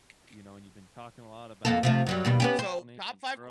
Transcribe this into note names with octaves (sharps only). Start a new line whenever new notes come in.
F2 A#3 A4
C3 F3 A3
F#2 F#3 G3
D#2 B2 G3
B3 C#4 G4
C5